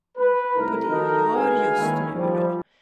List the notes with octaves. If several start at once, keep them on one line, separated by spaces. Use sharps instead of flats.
B4
C2 A3 D#4 E4 A#4
D#3 D#4 F#4 A4 A#4
D2 G#3 G#4 B4 F5 G#5
D#3 A#3 C#4 E4
F3 G3